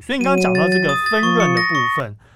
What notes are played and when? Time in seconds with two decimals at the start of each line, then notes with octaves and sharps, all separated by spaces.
0.21 F#3 D#7
0.38 D#7
0.55 A6
0.72 A6
0.89 D#6
1.06 A6
1.23 F3 C#6
1.40 C#7
1.57 A#6
1.75 C#6